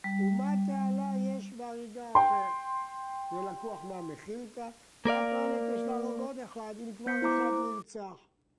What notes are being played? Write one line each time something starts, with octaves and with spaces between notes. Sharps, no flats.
G3
G5 C6
A#3 A#4 D5 F5
B3 C5 G6 B6 C#7
E4 C5 A#5 D6
D6